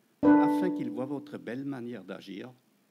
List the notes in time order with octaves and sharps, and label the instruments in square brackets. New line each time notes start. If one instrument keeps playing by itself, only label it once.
[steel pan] D4 B4